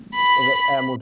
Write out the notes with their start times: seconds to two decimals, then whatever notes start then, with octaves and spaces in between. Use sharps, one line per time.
0.15 B5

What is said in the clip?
az, elmúlt